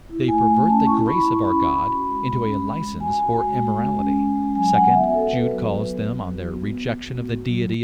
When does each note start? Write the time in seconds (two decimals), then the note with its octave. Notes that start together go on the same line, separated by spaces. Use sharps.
0.09 E4
0.28 A3 G#5
0.47 A3
0.67 C#4 A5
0.87 E4 C#6
1.06 E4 B5
1.25 E4 C#6
1.44 C#4 B5
1.64 F#4
1.84 C#4
2.02 G#3
2.23 G#3
2.42 C#4
2.61 G#3
2.81 F#4
3.00 F#4 G#5
3.19 F#4
3.39 G#3
3.58 G#3
3.78 G#3
3.97 C#4
4.16 C#4
4.35 G#3
4.55 F#3 G#5
4.69 G#5
4.74 F#4 F#5
4.94 B3 E5
5.14 F#4 A4
5.33 B3 B4
5.52 F#3
5.72 B3
5.92 F#3
6.11 F#4
6.30 F#3
6.49 B3
6.69 B3
6.89 F#4
7.09 B3
7.28 F#4
7.46 F#3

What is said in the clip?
They pervert the grace of our God into a license for immorality. Second, Jude calls them on their rejection of the deity